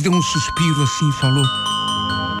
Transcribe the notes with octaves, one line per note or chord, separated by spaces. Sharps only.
C6
F#6
D#6 G7
C6
C6
F#6 F#7
F#7
D#6
F#7
C6 G7
F#7
C6 G7
F#6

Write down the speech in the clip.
deu um suspiro assim e falou: